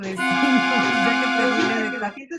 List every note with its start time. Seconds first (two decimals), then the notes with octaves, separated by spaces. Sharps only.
0.18 C4 F4 F5 F#5 G#5 D6 F#6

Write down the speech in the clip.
vecino? Pues ya que termine de... que la gente